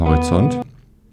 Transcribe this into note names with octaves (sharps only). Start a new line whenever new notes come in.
B3